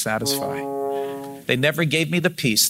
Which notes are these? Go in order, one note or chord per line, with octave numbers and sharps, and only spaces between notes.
C#3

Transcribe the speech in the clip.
satisfy. They never gave me the peace.